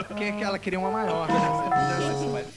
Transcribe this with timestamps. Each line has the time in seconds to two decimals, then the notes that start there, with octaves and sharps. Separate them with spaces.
0.09 G#3
0.79 A4 F#5
1.29 D#3 E4 F5 B5
1.71 C#3 F#5 E6 A6
1.97 G#4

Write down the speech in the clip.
Porque que ela queria uma maior, né? Fizesse-